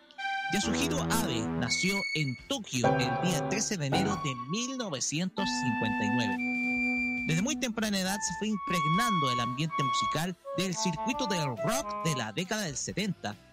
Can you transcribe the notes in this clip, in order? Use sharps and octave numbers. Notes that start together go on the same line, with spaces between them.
G5
E2
C#7
D2 C3 B4 C#5 G5 G6
F#1 E3 F#5 G5
C#6
B3 A5
D7
A5
C#6
C#6
C#5
A3
A3
D4
E5
G#3